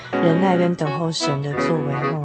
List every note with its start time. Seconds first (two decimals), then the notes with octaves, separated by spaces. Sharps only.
0.13 B2 G#3 C#4 F#4
0.85 C#4 F#4
1.20 B3 E4
1.52 B2
1.57 C#3 E3 B3 F#4
1.93 B2
2.02 C#3